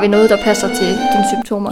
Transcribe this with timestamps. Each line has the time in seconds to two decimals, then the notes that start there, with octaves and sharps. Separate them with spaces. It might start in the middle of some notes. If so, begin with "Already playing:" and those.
Already playing: D#4 F4
0.13 F5
0.41 B3 F#5
0.52 A#3
0.63 A3 B3
0.70 F#5
0.97 C4 D4 G5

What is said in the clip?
vi noget, der passer til dine symptomer.